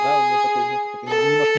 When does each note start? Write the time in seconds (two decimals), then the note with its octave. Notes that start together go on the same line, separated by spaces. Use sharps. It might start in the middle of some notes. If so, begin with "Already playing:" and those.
Already playing: G#4
1.08 A4